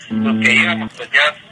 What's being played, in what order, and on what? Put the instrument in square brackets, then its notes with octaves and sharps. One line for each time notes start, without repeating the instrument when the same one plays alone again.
[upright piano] A2